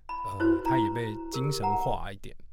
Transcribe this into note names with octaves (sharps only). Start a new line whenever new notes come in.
B5
E4 F#4 B4 C5
A#5
G4 A#4
F#5 A#5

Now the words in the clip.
呃，他也被精神化一点。